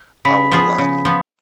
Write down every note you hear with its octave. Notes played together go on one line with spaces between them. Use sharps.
C#3 B5 B6
F3 B3 F4 G#4
C#3
F3 B3